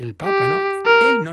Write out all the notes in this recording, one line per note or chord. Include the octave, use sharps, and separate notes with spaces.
G4
A#4